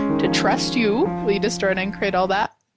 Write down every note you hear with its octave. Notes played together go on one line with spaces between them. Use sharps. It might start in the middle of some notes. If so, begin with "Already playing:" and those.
Already playing: G#3 C#4
D#3
F3
F3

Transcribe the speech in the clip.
to trust you, lead start and create all that.